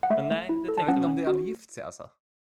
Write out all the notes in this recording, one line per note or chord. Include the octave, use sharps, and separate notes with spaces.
F#5
A3 E5
A3
E4
A4
A5
C#4 F#5
C#4
F#4